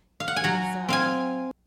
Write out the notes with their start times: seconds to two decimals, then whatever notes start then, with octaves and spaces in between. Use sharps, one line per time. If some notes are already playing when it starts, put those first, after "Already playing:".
0.20 F5
0.28 F#5
0.36 G#5
0.44 F#3 F#5 A#5
0.89 C4 F5 G#5